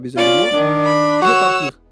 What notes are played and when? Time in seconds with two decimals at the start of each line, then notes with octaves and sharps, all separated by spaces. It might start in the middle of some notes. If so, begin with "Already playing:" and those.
0.17 C#4 F4 D5
0.53 D#3 D4
0.84 B5
1.22 F#4 C#5 F#5 E6